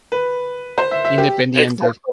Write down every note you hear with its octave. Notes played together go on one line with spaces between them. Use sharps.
B4
C5
E5
E5
G4